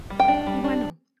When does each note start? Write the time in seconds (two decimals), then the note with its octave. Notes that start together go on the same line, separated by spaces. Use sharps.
0.10 G3
0.20 G5
0.28 D4
0.46 G3
0.64 D4